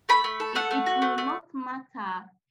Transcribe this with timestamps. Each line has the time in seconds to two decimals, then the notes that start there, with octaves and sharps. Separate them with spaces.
0.09 A3 B5
0.24 A3
0.40 A4
0.55 A3 F#5
0.71 A3
0.86 F#4
1.02 A3
1.18 A3